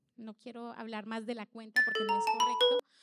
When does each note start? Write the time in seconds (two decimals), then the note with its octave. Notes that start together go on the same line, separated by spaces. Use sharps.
1.76 A6
1.95 A4
2.09 A#5
2.27 A5
2.40 B5
2.61 B4